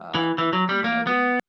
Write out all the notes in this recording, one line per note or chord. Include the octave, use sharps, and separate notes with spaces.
E3
E3
F#3
G3
A#3
B3